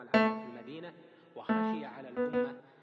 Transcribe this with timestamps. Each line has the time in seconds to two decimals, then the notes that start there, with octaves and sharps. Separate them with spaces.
0.14 A3
1.49 A3
2.16 B3
2.33 B3